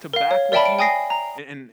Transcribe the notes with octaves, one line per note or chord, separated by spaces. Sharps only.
A#4 F5
C#5
A#4 D5 E5 G5 A5 B5
D7
G5 G#5 D#6 A#6 C7
A#5